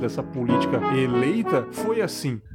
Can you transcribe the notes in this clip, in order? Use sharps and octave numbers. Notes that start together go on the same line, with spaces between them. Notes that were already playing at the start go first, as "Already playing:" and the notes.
Already playing: F#2 E3 G#3
F#2 D#3 F#3 C#4 E4 B4
G#4
B2 A3 C#4 F#4
F#4
B2 G#3 D#4 A4